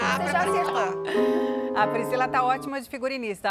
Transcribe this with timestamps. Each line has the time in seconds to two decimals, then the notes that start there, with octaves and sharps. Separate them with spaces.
0.01 F#2 E3
0.43 E4 G4 C#6
1.14 B3 C4 D#4 G#4
1.80 D3 D#4
2.39 D6